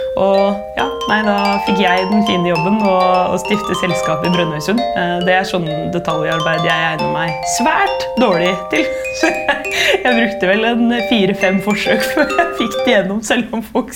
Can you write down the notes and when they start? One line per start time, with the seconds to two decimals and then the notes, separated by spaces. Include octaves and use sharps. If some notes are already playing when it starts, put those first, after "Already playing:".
Already playing: C5
0.34 D#5 G5
0.79 A#4 C6
1.01 C6
1.09 A#5
1.24 F5
1.38 A5
1.45 G5
1.53 A5
1.67 A#4 A5
1.88 C6
1.98 A#5
2.12 F5
2.27 C6
2.55 G4 A5
2.80 A5
2.85 G5
3.00 C5 D#5 G5
3.14 A5
3.45 G4 A#5
3.54 D#6
3.64 D6
3.74 C6
3.89 C5 D#5 G5
4.03 D6
4.25 A#5
4.32 A4 C6
4.78 D5 F5
5.21 A4
5.66 D5 F5
6.10 C5 D6
6.32 D6
6.40 C6
6.54 F5 D6
6.70 C6
6.99 C5 A5
7.28 G5
7.43 F5
7.58 A5
7.87 C5 A#5
8.17 A#5
8.32 D#5 G5
8.46 D6
8.76 C5 C7
9.05 D#7
9.21 D#5 G5 D#7
9.35 D#7
9.65 G4 D#7
9.71 D7
9.78 C7
9.85 D7
10.08 D5 G5
10.53 G4
10.97 D5 G5
11.41 G4 C7
11.70 D7
11.85 C5 G5
12.00 G6
12.19 F6
12.30 G4 D#6
12.59 D6
12.74 C5 G5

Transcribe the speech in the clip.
og ja, nei, da fikk jeg den fine jobben å, å stifte selskap i Brønnøysund. Eh, det er sånn detaljarbeid jeg egner meg svært dårlig til. Så jeg, brukte vel en fire-fem forsøk før jeg fikk det gjennom, selv om folk